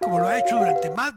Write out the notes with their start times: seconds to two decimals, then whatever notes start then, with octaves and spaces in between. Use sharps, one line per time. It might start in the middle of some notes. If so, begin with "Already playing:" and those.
0.01 F#4 F5
0.17 A#4
0.31 C#5 F5
0.45 F#4
0.57 F5
0.60 G4 F#5
0.76 B4